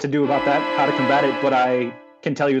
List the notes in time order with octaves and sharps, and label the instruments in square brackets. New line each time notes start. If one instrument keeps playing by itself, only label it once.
[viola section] D4 E4 C5 G#5 B5